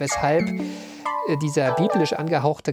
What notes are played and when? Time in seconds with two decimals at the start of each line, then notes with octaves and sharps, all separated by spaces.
0.08 D5 F5 G#5 C#6 A#6 C7
0.39 F#3 A3 C7 C#7
0.60 D4
1.05 D5 A5 B5 C6
1.65 A4 B4 D5 E5 G5 G#5
1.90 D5 G5 A5